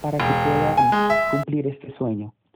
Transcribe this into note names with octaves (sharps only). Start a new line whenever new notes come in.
E1
G#5
G#3
E5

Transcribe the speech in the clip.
para que puedan cumplir este sueño.